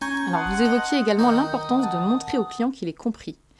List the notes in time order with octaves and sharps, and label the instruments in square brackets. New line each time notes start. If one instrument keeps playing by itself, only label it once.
[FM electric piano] C#4 A#5 G6 [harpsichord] G#5 C#6
[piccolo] F#5 [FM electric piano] A5 C6 D#6
[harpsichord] D#5
[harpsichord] D#3 D#4 [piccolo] D#6 [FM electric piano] G6
[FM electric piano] F#5 A5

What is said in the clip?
Alors vous évoquiez également l'importance de montrer au client qu'il est compris.